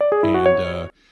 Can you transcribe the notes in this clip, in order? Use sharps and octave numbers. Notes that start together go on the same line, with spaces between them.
D5
G#4
E4
F#4
C#5